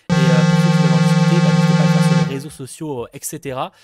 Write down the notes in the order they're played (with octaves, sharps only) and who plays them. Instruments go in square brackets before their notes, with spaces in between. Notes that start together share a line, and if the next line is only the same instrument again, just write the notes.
[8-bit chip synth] D#3 F3